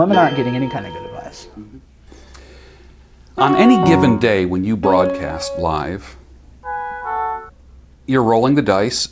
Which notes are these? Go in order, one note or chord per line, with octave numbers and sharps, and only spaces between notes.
F4 A4 B4 A#5 G#6 G7
F#4 F6
F#2
C#4
B4 G#5
F#4 A4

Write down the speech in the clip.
Women aren't getting any kind of good advice. On any given day when you broadcast live, you're rolling the dice.